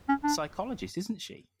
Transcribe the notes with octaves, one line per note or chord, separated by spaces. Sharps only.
C#4
D4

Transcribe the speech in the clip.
psychologist, isn't she?